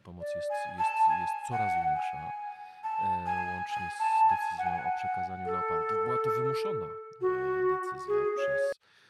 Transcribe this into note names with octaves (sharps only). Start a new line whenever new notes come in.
D5
G#5
A5
G#5
F#5
G#5
A5
G#5
G#5
A5
G#5
F#5
G#5
F#5
A4
F#4
G#4
C#5